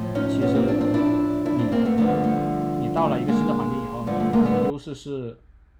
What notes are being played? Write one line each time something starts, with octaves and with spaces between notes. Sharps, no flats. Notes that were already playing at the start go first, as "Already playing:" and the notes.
Already playing: A2 F3
C#4 D#4
B3 C#4
A#3 C4
C4 D4
C4 D4
D4 E4
D4 E4
C4 D4
A#3 C4
A3 B3
G2 D3 F3 A3 B3
A3
G#3
A3
G#3 A#3
G2 D3 F3 A3
A3
G#3 A#3
A3 B3